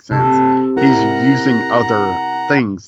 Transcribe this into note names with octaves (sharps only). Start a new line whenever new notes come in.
C3 A4
E4 A#4 F#5 A#5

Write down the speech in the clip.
sense. He's using other things